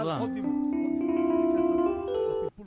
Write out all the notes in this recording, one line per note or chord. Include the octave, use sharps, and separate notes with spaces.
C4
D4
E4
F4
E4
F4
E4
F4
F4
G4
B4
A4